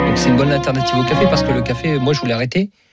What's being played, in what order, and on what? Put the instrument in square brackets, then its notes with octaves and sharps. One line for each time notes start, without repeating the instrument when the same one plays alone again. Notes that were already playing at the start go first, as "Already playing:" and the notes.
Already playing: [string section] C#2 C#3 F3 B3
D#4
F4
F4
C#2 B2 F#3 C#4
D#4
F4